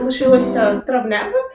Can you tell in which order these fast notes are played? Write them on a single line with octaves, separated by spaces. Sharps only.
C5 B3 G3 C4 E4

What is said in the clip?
лишилося травневе,